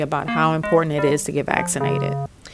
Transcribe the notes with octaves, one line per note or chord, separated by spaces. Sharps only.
A#3
G#3
G3
F3
C#3